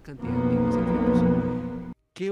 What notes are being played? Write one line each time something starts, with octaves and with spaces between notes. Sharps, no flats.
B1 F2 F3 A#3 B3